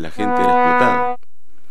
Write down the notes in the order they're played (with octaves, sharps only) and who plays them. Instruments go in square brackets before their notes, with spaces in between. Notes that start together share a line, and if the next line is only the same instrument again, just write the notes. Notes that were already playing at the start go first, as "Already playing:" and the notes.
[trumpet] B3